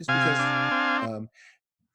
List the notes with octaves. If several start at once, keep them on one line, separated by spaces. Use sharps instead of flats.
C3 F5 G#5
D4
C4